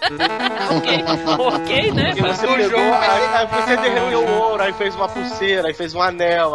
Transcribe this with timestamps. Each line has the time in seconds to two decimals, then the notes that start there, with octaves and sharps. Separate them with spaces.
0.09 D3
0.19 E3
0.28 A3
0.39 B3
0.49 A3
0.59 G3
0.68 E3
1.28 E3
1.43 E3
1.87 C#3
2.18 G3
2.28 F#3
2.38 A3
2.47 B3
2.77 B3
2.92 A3
3.07 A3
3.52 A3
3.66 B3
3.76 A3
3.87 G3
3.96 F#3
4.11 E3
4.26 F#3
4.41 A3
5.15 B3
5.30 A3